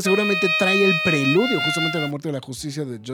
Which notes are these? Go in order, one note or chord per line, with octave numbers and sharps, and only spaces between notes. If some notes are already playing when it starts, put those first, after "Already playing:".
D#5
F5